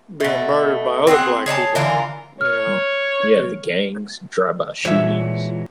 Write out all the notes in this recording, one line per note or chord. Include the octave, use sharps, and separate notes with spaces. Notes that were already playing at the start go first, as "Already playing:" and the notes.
B2 A3
C4 D4 G#4 F#5
G#4 C#5 D5 A5
D3 E3 F4 A#4
C#5 F6
A#2 E3 G#3 F4 F#4 C#5 E5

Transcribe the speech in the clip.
being murdered by other black people, you know. Yeah, the gangs, drive-by shootings.